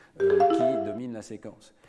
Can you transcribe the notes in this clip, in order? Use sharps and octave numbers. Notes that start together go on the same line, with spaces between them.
G4
G#4
F5
E4
E5